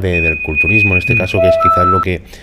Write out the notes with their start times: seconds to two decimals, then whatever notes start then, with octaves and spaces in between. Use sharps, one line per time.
0.13 D#7
1.37 E5
1.60 E6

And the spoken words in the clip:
de- del culturismo, en este caso, que es quizás lo que